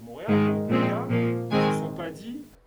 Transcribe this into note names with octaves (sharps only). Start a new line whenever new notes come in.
G#2 D#3 G#3
A#2 F3 G#3 C4
A#2 F3 A#3
G#2 D#3 G#3 C4 G#5